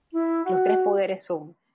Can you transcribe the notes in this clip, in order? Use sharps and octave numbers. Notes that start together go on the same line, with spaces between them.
E4
F#4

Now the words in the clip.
Los tres poderes son